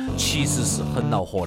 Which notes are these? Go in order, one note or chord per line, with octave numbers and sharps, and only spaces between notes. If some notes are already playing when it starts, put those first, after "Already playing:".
Already playing: C4
F#1
F#2 D3
D2
D3